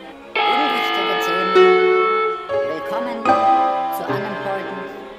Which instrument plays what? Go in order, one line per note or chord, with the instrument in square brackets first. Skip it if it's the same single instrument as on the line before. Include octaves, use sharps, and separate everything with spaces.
[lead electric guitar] A4 G#5
[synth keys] F#4
[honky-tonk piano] G#4 C#5
[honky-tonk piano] C4 E4 D5 [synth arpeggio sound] G5 D#6
[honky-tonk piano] C3 D4 G#4